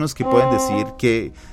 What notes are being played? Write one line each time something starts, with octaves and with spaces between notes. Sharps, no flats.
C4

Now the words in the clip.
los que pueden decir que